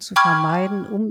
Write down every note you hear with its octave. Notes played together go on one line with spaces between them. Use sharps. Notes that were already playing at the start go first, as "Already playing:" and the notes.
G5 B5 C#6 D6 F6 G#6